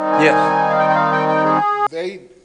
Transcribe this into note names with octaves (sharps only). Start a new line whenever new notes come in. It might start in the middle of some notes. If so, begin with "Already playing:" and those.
Already playing: D#3 G3 C4 D#4
G#5
F5
G5
G5
F5
G5
G5
G#4